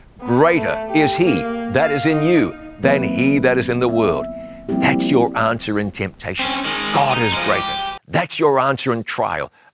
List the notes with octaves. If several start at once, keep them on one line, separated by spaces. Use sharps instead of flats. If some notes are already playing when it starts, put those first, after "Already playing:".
B3
A3
G4
A#3
F5
D#4
D#3 F#3 A#3 C4 B4 E5
B3 E5
F3 G3 A#3 C4 E4 G4
C4 C#4
D#3 G#3
D#4
F3 G#3
G4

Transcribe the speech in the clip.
Greater is he that is in you than he that is in the world. That's your answer in temptation. God is greater. That's your answer in trial.